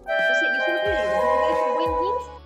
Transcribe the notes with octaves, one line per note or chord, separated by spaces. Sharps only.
D5 E5 G5
C5 D#5 G#5
B4